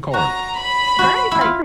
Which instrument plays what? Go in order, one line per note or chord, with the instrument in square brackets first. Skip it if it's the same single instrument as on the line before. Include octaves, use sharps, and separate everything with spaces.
[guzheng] F#4 [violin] A#5
[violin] B5
[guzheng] F#4
E4
F4